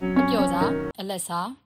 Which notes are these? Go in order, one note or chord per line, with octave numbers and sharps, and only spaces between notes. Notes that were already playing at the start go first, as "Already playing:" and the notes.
Already playing: F#3 C#4
C#4
C#4
D#3